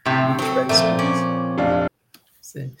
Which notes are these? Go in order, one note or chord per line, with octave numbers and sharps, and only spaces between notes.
A2 C3
F#3 C4 A4
A#2 F3 A3
C#4 D5
F1 D4 F5